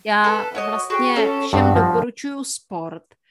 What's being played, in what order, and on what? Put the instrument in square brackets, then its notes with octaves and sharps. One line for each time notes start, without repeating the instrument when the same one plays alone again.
[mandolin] A4 B4
F#4 C#5 D#5
F#4 G#4 G5
C#4 A4 C#5
[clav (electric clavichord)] G2 [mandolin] B3 C4 F#4
[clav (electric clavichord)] F3